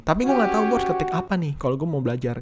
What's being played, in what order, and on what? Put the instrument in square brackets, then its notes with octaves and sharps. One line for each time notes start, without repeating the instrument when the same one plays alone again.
[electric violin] C#4 G4 [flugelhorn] F#4